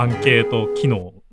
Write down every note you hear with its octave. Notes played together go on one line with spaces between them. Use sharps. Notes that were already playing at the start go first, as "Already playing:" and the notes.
C#3 B3 G#4 G5